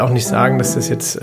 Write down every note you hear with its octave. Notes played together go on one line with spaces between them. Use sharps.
G3 E4
E3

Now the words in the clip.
auch nicht sagen, dass das jetzt